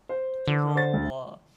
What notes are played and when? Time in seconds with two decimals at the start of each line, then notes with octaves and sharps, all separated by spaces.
0.09 C5
0.48 D3
0.75 C5 A6
0.93 D2